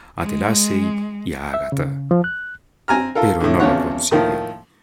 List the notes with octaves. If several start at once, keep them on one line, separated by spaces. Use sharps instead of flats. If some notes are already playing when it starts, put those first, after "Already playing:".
G#3
E5
C#3
F3
F#6
C4 G#5 A#5 F6
F4 A4 A#4
A2 D3
G#1 E2 C#3 F3 C#5 F#5
A2 D#3 F3 A#3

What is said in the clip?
a Delasey y a Ágata. Pero no lo consiguió.